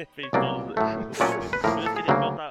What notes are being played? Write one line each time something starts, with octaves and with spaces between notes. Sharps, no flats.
C#5
C2 B2 F#3 A#3 C#4 D5
A2 F#3 A3
A#2 F#3 A3 C#4 D5
C#5
B4
A2 F3 A#3 A#4
A4
G#4
D2 C#3 F#3 A#3